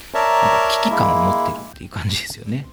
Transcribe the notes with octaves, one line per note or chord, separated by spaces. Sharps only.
A#4 C#5 D5 E5 A5 A#5
G#3 A#3 E4